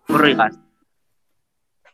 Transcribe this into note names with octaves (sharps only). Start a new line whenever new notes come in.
D#3 G#3 B3 D#4
E4